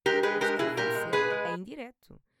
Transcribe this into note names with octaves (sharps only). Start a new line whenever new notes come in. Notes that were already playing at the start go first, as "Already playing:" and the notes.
G#3 G4 A#4
G#3 G#4 B4
G#3 G4 A#4
B2 E4 G#4
A#2 G4 A#4
G#3
A#2 G#4 B4
G#3